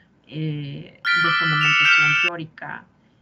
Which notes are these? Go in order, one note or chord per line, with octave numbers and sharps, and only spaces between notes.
F6 F#6 A6 B6 D7 G7
D6 E6 F#6 A6
C#7 E7 F7
F6 G6 B6 D7 E7